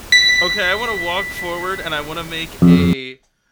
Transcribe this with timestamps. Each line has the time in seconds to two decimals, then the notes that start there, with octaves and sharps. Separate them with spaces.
0.12 B6
2.62 F2